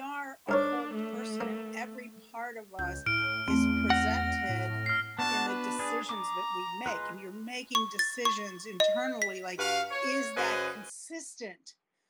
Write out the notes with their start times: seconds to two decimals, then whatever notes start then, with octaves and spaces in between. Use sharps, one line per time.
0.49 G#2 D4 A#4 C#5
0.94 A3
1.41 A#3
2.79 C#2 G6
3.06 A2 F6 D7
3.48 E2 A3 C4
3.90 F#5 A#6 F7
4.49 A2
4.86 F6 C7
5.19 B3 D4 F#4 A5
5.49 B4
5.79 D4 G#4
6.09 A#5 D6
6.86 G#3 F4 B4
7.75 C#6
7.99 A6
8.25 C#6
8.80 D#5
9.22 B6
9.58 G2 F#4 B4 F5
9.91 C#5
10.36 F#2 C#3 B4 C5 D#5 G#5